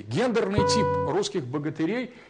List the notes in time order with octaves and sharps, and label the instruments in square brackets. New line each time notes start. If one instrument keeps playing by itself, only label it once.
[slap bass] F#2 D3 C#4 [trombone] B4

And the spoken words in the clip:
Гендерный тип русских богатырей–